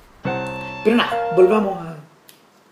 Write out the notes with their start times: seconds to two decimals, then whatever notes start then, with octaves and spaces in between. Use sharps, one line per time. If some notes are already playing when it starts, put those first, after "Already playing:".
0.25 C2 C4 C#5 F#5 A5
1.12 A#4 F5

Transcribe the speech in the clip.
Pero nada, volvamos a...